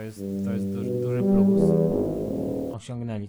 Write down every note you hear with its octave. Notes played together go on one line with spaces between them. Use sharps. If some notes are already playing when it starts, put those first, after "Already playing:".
G2
B2
G3
E2
G#1
D#1